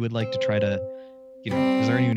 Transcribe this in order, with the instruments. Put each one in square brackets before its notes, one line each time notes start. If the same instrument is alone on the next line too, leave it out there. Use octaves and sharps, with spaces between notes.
[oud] C4
[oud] G3 [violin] C4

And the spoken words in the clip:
would like to try to, you know, is there anyone